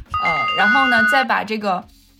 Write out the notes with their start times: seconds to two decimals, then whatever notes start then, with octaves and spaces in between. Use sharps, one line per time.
0.14 D#6
0.25 C7
0.37 C7
0.48 F7
0.60 F#6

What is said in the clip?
呃，然后呢再把这个。